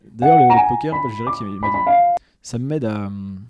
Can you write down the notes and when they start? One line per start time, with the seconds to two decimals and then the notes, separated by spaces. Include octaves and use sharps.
0.22 F#5
0.50 A#5
0.57 G#5
0.92 B5
1.27 D6
1.63 B5
1.74 B5
1.87 F5